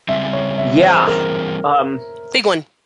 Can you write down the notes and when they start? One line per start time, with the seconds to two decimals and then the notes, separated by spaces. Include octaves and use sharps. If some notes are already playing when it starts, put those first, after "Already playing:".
0.08 C#3 G3 C4 E5
0.33 C#5
0.58 E5
0.82 E3 G3 C4 F4 G#4 C5
1.07 A#4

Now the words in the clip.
Yeah. Um, big one.